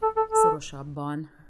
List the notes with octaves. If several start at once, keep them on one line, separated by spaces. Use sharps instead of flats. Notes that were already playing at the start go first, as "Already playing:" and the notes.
A4
A4
A4